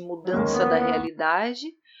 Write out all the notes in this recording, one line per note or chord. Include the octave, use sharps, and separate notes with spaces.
F#3
D#2 D#3 G#3 A#3 C#4
B3
B3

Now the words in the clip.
mudança da realidade.